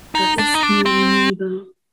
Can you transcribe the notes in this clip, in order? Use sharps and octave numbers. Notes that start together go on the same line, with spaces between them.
D#4
D4
D#4
D4
C4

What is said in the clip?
Da ist nur Liebe.